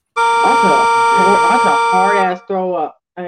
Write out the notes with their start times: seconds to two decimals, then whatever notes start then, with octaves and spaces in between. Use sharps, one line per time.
0.17 A#4 D6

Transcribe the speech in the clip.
And that's a hard, that's a hard ass throw up.